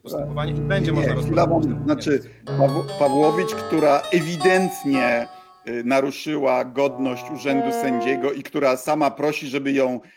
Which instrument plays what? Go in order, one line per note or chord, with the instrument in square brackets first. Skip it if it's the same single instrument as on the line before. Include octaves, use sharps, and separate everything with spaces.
[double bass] A#1 D3
[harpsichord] C#2
C#6
G3
G#5
A3
G2
A5
D#5
E5
F#4
G5
F#3
[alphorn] B2
A#3
F4